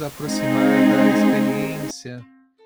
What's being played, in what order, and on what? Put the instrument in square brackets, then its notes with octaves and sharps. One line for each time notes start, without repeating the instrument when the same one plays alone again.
[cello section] G#3 C4 D#4 G#4